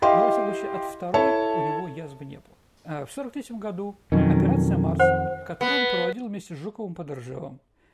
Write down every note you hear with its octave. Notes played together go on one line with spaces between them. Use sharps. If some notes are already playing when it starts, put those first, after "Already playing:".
E4 G4 D#5 F5 C6
E4 A4 C#5 A5
F2 B2 D#3 F#3 C#4
C5 F#5
B3